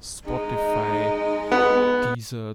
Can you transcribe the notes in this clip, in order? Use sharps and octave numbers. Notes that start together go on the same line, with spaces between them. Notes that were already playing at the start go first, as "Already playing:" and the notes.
G#3 D#4
B3